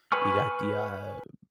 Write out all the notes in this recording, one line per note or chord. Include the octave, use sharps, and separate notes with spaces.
B4 G#5 C#6 F6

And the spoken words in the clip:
You got the uh